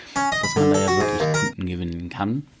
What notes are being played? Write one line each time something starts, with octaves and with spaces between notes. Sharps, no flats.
C#4
D#5
B5
D3
A4
F#4
G#2
D#2
A#4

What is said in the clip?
dass man da ja wirklich Kunden gewinnen kann,